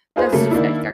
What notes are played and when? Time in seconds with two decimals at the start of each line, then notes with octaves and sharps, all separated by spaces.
0.16 D#4 F4 G#4 B4 C5
0.32 C#3 F#3 A3 A#3
0.51 D#3 A#3 D4 E4